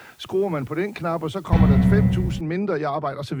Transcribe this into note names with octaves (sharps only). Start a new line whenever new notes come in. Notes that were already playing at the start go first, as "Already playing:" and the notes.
D#1 C2 B2 F#3